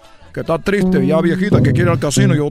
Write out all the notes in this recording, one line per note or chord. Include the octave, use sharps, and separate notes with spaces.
F#3
D2 G#2 B2
C3